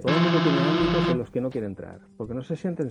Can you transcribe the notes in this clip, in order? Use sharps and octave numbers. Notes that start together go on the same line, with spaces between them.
E3 F3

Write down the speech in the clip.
Todo el mundo tiene ámbitos en los que no quiere entrar porque no se sienten